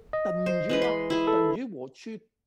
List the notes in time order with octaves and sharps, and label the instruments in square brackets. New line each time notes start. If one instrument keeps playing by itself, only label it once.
[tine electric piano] D#5
[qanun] C5
E3 G#3 B4
B5 C6
E4 G#4
[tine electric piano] A4